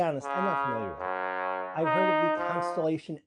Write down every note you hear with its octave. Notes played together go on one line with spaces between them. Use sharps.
C#3
F#2
D#4
F3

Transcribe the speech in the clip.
honest, I'm not familiar with it. I've heard of the Constellation